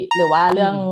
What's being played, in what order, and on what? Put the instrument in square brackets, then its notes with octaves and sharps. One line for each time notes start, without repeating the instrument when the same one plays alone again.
[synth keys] A#5